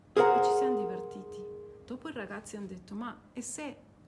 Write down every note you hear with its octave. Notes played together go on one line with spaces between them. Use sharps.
G#4 A#4 C5 D5 F#5 A#5